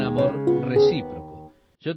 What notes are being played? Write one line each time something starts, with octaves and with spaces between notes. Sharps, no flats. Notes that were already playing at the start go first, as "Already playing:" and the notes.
Already playing: D#2 G#3
C#3 C#5
B3 F4
D#2 G#4